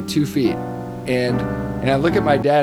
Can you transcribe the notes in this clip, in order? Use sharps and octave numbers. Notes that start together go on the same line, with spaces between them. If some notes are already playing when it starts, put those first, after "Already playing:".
Already playing: F#2 D#3 G3
B2 F#3 B3 D4 F4
C#2 B2 G3 B3 D4
A2 F#3 A3 C#4